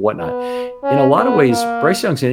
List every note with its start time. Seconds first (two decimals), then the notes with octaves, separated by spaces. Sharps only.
0.18 B3
0.83 C#4
1.16 B3
1.49 A#3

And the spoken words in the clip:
whatnot. In a lot of ways, Bryce Young's an